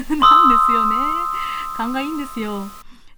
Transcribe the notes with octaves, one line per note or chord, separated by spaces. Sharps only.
C6 D#6 E6